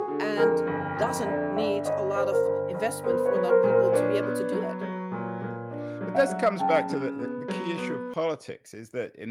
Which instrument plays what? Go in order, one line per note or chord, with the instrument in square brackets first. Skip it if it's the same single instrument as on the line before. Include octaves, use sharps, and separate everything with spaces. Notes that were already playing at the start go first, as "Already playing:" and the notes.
Already playing: [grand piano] F#4 G#4
[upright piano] D3
[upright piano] F2 [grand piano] G#4 A#4
[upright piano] G1
F2
[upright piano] D3 [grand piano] D5 E5
[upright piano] G1 [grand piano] D5 E5
[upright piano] G1 [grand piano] C#5 D#5
[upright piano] G1 [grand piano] C5
[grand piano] C#5
A#4 C5
[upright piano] G1
G1
[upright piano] B3 [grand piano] A#4 C5
[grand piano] B4 C#5
[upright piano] F#3
[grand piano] A#4 C5
[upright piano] A#2
[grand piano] A#4 C5
[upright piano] D4 [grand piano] B4 C#5
[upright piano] B3
F#3
F#3
A#2
A#2
D4
F#3
[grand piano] E5 F#5
[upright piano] F#3
[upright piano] C#3 [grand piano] G5 A5
[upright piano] C#3
B3
F#3
B3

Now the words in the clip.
and doesn't need a lot of investment from the people to be able to do it. But this comes back to the, the, the, key issue of politics is that in